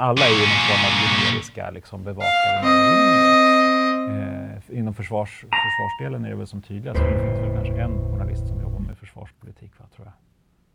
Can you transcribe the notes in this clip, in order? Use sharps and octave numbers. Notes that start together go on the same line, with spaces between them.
A#2 C#4
F5
C4 D#5
A#5
F#1 D#2 A2 B4 C5